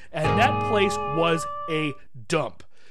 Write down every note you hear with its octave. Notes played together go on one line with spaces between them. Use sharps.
B1 G#2 A#3 G#4 D5